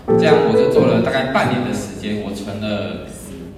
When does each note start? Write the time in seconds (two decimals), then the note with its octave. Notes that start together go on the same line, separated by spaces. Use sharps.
0.08 A#2 F3 G4 A4
0.30 G#4 A#4
0.54 A4 B4
0.76 A#2 F3 A#4 C5
1.44 B2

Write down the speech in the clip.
这样我就做了大概半年的时间，我存了。